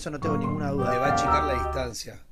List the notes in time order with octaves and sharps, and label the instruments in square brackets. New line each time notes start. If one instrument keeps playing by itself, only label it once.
[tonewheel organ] A2 D3 F#3 [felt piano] A#3 C#6
[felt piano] C6
[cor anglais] G4 [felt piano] B4 D#5
[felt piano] E1 F5 A6 [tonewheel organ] D5
[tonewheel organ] D2 F#4 D#5 [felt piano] A#5 E6